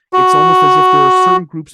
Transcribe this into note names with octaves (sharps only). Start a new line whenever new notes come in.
F#4